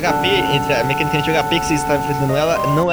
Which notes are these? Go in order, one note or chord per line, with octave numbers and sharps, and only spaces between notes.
B1 D3 D4 A4 F#5
D#5
G3 C6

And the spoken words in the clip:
HP, entre a mecanicamente o HP que vocês estavam enfrentando ela, não